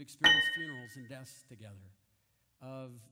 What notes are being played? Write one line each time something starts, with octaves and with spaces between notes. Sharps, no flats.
A#6 F#7